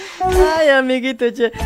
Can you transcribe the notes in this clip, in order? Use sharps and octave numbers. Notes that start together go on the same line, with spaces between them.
F#4